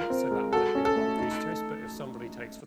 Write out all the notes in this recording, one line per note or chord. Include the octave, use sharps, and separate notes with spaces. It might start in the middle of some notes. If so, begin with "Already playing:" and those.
Already playing: F4 A#4
C4
G#3
F#4 A4
C#4
A4
A3
D#4